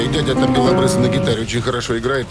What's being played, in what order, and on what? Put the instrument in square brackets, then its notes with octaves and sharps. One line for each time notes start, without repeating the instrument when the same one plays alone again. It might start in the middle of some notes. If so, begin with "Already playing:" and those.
Already playing: [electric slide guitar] G2 D3 G3 A#3
[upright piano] C4
C4
B3
[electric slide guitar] G#2 D#3 G3 [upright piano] F#3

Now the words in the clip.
И дядя там белобрысый на гитаре очень хорошо играет.